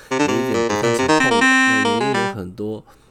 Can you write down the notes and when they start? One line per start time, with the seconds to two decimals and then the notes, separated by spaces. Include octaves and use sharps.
0.11 C3
0.19 D3
0.28 C3
0.54 A#2
0.69 G#2
0.83 A#2
0.99 C3
1.08 D#3
1.20 C4
1.31 A#3
1.41 C4
1.85 A#3
2.00 G#3
2.14 G3